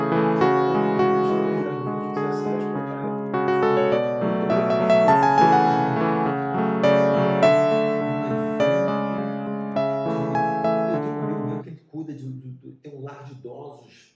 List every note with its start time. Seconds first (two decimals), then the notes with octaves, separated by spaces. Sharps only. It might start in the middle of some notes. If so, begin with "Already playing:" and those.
Already playing: C#3 E3 A3 G#4
0.12 E3 A3
0.41 C#3 F#4
0.70 E3 G#3
0.99 C#3 F#4
1.29 E3 G#3
1.58 D3
1.87 G#3
2.16 D3 G#4
2.46 G#3
2.75 C#3
3.03 G#3
3.33 C#3 F#4
3.48 F#4
3.63 G#3 A4
3.77 C#5
3.92 B2 D5
4.21 F#3 A3
4.50 B2 E5
4.70 E5
4.80 F#3 A3
4.90 E5
5.08 C#3 A5
5.23 G#5
5.38 E3 A3 G#5
5.52 F#5
5.67 C#3
5.96 E3 A3
6.26 C#3
6.54 F#3 A3
6.83 C#3 D5
7.14 F#3 A3
7.42 D3 E5
7.71 A3
8.01 D3
8.31 A3
8.60 C#3 D5
8.88 G#3 D5
9.18 C#3
9.47 G#3
9.76 C#3 E5
10.06 E3 A3
10.35 C#3 G#5
10.64 E3 A3 E5
10.94 D3
11.22 G#3